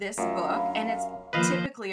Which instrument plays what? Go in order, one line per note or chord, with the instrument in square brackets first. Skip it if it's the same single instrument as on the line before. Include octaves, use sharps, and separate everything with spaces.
[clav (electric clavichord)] F#2 [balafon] A3 F4 D#5 [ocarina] F5
[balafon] D4 G4 B5
[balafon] D#3 F4 [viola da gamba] F3 A#3 C5 [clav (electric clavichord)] B4 D#5 F5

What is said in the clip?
this book. And it's typically